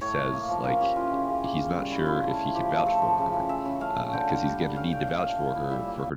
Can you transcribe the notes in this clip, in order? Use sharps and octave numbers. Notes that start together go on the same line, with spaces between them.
A2 C#5
A2
A#3
F3
C#4 A#4
C#4 G4
E3 F4
C#3
C#3
A#3
C#3
G3
E3 E4
F4
E3 E4
A3 F4
E4
F3 G4
F3
A3 A4
F3
C#3
E3
E3 E5
C#3
A3 F5
A3
D3 G5
D3
G3
G3
C#4 F5
A2 G5
A#2 F5
A3
E4
E4
G3 E5
A#3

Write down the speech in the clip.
says like he's not sure if he can vouch for her because he's going to need to vouch for her for her